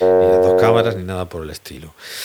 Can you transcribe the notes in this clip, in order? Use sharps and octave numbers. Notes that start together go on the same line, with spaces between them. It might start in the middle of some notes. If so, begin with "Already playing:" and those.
Already playing: F#2